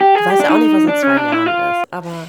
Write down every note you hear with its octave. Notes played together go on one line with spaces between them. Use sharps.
G4
G#4
G4
D4
D#4
D4
C#4
D4
E4
F4